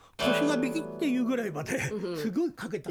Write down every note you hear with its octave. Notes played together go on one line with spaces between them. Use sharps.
E3 F#3 G3 A3 B3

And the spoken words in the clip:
腰がビキっていうぐらいまですごい書けた。